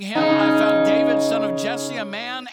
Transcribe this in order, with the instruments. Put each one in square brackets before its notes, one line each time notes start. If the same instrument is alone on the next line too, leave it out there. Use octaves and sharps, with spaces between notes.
[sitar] C#3 D#4